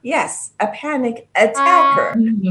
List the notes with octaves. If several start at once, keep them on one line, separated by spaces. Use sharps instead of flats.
C#4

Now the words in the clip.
Yes, a panic attacker.